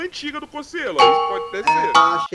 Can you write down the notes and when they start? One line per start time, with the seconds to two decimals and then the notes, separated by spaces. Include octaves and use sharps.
0.99 A#4 G5 G#5 C#6
1.67 A#5
1.95 G#5 C#6 D#6 F6